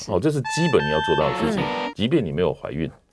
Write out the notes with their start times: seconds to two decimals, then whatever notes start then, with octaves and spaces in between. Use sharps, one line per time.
0.45 A5
0.80 A5 G6
1.21 F3 F#3 A4
1.58 B3 D4 A#4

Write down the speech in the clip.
哦，这是基本你要做到的事情。即便你没有怀孕，